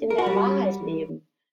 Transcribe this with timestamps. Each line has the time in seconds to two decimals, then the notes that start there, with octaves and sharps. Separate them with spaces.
0.10 A#4
0.18 F#4
0.26 G3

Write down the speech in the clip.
in der Wahrheit leben.